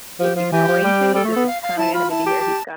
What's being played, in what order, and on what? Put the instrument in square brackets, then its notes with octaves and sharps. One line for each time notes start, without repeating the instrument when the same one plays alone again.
[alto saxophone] F3 [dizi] G4
[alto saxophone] F3 [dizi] F4
[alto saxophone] E3 [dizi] G4
[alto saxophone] F3
G3
[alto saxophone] G3 [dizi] A4
[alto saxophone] A3
[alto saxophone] B3 [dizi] A4
[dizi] F5
F5
[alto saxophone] E4 [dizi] A5
[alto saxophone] F4 [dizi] B5
[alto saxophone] E4 [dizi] A5
[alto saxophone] G4
G4